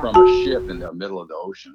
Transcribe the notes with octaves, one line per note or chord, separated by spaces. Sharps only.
F#4 A5